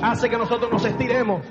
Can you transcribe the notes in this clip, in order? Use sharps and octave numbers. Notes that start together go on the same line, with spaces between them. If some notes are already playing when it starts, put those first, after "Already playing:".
Already playing: D#2 C#3 E3 G3
A5
A#5
B5
C6
A#5
C2 C3 E3 G#3 B5
A#5
C6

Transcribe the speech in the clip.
Hace que nosotros nos estiremos.